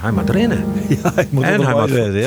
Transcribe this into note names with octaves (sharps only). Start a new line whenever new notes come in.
D2 G2 D#3 F3 G3 G#3